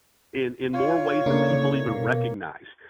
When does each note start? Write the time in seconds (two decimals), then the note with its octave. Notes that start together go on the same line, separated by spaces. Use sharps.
0.73 F4 C#5
1.26 A2 C#3 A#3 D4
1.88 B2 A#3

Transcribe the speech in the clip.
in, in more ways than people even recognize.